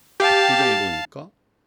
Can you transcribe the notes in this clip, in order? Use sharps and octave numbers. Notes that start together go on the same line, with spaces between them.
G4 F5 A5